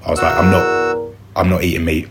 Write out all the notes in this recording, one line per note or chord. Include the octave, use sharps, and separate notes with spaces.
E2 F#4 A#4 E6